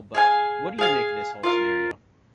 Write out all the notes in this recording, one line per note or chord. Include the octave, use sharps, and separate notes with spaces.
G#4 F5 G#5
G#4 F5 G#5
F4 A#4 F5